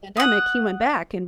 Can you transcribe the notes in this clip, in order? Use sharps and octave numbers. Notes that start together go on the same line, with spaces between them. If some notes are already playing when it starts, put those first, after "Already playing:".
F#5 D#6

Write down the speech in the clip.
pandemic, he went back and